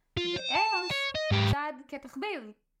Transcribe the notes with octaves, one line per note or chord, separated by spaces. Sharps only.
F4
C5
A5
C#5
D#5
G#2 G4